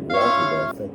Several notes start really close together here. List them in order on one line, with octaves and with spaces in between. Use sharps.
F5 C#5 E5 F4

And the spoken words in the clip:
Walter, but I think